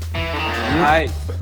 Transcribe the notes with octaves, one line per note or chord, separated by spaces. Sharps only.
E3
D3
D#3
A2
A#2
A2
G#2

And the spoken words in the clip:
はい。